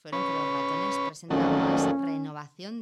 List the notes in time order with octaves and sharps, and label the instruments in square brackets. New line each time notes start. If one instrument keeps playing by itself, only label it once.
[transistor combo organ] C#4 B4
[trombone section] F2 A#2 [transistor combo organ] D#3 F#3 A3 [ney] C#4